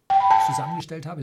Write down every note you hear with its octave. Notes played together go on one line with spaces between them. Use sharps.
G5
B5
A5